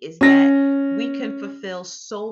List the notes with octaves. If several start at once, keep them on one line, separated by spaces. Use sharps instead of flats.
C#4 A#6